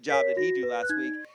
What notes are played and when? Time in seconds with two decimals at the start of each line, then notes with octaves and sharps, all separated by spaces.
0.10 A#4 C#5 B6
0.37 F#4 A#6
0.63 B4
0.83 F#6
0.89 D#4 G#6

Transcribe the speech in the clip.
job did he do last week,